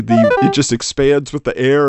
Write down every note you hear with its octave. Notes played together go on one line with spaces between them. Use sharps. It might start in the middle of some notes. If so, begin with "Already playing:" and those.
F4
E5
D5
B4
G4